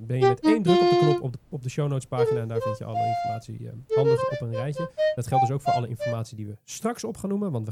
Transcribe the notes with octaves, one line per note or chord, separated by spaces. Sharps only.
G4
D#4
F4
A#4
A4
A#4
C5
F5
A4
A#4
C5
D5
C5
C5
D#5
G5
F5
D5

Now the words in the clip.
ben je met één druk op de knop op de, op de show notes pagina en daar vind je alle informatie handig op een rijtje. Dat geldt dus ook voor alle informatie die we straks op gaan noemen, want we